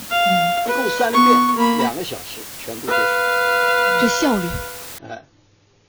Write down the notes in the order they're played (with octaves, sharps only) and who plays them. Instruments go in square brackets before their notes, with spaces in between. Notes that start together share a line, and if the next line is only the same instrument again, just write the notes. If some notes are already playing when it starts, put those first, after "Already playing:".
[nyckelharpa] F5
B4
B3 C#6
A#3 B5
[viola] B4 F5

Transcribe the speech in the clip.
嗯，一共三遍，两个小时全部结束。这效率，哎，